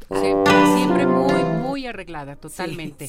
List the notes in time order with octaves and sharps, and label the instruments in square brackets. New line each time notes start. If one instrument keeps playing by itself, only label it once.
[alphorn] G2
[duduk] F#3 [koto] D4 G4 B4
[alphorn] C3 [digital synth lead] F4
[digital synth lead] E3 [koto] F4